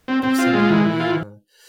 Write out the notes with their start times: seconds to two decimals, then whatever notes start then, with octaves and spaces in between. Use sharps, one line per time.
0.08 C4
0.23 C4
0.38 F4
0.53 G#3
0.70 E3
0.84 E3
1.00 F4